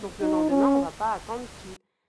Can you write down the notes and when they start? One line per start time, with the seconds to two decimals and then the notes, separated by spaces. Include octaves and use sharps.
0.21 D#4
0.50 C#4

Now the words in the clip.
Donc le lendemain, on va pas attendre qu'il